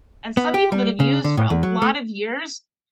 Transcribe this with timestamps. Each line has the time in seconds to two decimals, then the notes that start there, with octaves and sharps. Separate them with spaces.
0.37 B3
0.54 G4
0.72 G3
1.00 C#3
1.24 D3
1.37 A2
1.50 E2
1.63 F#3
1.82 A3